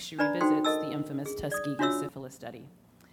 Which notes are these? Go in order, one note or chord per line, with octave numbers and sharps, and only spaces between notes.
D4 B4 D5 A#5 B5
D#4 F#4 A4 C5 G5 C6
A4 A#4 D#5 A5 E6
G#4
D5 D#6
D4 F4 F#4 C#5 E5 E6